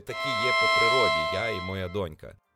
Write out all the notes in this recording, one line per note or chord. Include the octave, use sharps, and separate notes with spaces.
E5 C6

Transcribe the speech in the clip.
такі є по природі, я і моя донька.